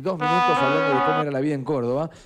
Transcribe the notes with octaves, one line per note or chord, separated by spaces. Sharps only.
B3
C#4
B3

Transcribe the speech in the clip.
dos minutos hablando de cómo era la vida en Córdoba.